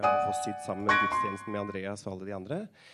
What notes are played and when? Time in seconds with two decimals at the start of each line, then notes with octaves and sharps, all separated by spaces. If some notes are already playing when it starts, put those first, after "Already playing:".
0.03 D5 F#5 G#5 D#6
0.89 C#6 F#6 G#6 A#6 D7
1.12 C6